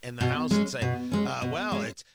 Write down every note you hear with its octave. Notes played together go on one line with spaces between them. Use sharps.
B2
G#3 C#4
B2
G#3 C#4
B2
G#3 C#4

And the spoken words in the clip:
in the House and say, uh, well, it's